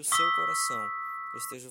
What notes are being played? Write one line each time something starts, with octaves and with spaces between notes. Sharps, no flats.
C#6 D#6 E6 B6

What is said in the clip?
o seu coração esteja